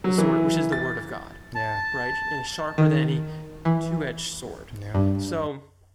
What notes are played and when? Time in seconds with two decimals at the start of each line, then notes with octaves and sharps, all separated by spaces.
0.04 F#3
0.18 E3
0.72 A6
1.55 A5
2.78 D#3
3.65 E3
4.95 G2